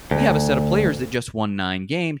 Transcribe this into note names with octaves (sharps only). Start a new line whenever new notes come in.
D2